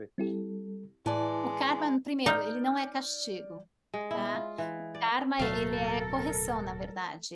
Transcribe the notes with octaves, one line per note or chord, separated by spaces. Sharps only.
G3 C4 E4 G4 A4
A2 E3 G#3 E4 D5 A5
D#4 D5 F6 G6
G#3
E4
F4
E3
D5
D1 B2 F#3 A3 A4 A#4 F5